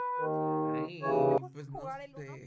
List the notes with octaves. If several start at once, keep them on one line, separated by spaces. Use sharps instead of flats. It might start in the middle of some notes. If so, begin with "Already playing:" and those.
Already playing: B4
D#2 D#3
D#2 C#3 E3 C#5